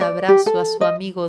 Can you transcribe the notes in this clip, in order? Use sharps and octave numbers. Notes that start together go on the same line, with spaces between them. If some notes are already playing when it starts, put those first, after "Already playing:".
D5
G4
A4
D#5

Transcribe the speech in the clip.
abrazo a su amigo